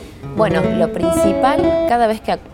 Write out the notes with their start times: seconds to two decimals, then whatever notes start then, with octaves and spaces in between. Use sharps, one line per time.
0.23 C#3
0.37 E3
0.51 F#3
0.64 A3
1.03 E4
1.17 E4
1.24 C#4
1.59 F#4
1.64 E4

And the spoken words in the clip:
Bueno, lo principal cada vez que,